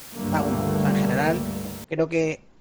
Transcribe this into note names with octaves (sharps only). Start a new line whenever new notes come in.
C#2 G2 D3 G3 A3 A#3